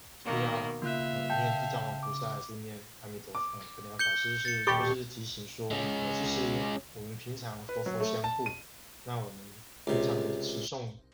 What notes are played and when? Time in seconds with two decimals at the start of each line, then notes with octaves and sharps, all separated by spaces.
0.24 B2 D#3 A#3
0.82 C#3 A#3 F4 E5 F5 F#6
1.30 G5 A5 G6
2.03 D6
3.35 D6
3.99 G6 C#7 G7
4.45 A6 C#7
4.67 D#1 G4 B5 C#6 A6
5.71 G#3 C#4
7.69 B4
7.86 F#3
8.00 A3
8.24 A5
8.46 D#7
9.87 C#2 C3